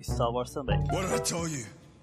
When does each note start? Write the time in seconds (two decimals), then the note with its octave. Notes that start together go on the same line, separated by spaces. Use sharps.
0.08 C2 B2
0.68 A1 F#2 D3 G#5
0.89 F5
1.11 G4 B4 E5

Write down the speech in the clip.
Star Wars também. What did I tell you?